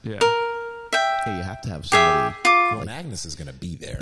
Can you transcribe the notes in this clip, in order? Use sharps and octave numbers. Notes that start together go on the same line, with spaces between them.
A#4
E5 G5
G4 G#4 E5
F4 D6